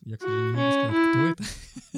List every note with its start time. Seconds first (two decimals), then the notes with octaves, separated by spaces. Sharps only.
0.22 F#4
0.57 C#4
0.91 E4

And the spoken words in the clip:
Я, к сожалению, не могу сказать, кто это.